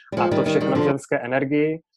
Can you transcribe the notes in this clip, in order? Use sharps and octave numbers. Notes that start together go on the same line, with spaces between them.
G3
F3 G#3
D#3 G3
D#3 G3
D#3 G3
D3 F3